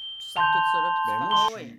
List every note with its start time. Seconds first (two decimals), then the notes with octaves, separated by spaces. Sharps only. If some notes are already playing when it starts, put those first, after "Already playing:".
Already playing: G7
0.36 A5 C6 G6 F7
1.30 A5 C6 G7